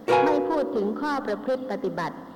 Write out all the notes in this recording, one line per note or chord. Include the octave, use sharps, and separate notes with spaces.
F#4 A#4 B4 D5 F5 G#5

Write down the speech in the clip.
ไม่พูดถึงข้อประพฤติปฏิบัติ